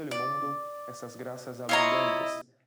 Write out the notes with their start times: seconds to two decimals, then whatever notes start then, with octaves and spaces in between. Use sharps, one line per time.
0.11 D5
1.69 E4 F4 C#5 D#5 A#5